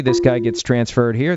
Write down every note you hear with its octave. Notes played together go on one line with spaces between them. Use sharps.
F4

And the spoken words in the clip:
This guy gets transferred here.